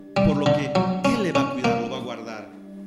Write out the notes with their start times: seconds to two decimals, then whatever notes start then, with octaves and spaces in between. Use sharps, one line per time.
0.17 G3
0.46 D3
0.75 F#3
1.05 C#4
1.35 C#4
1.64 A#3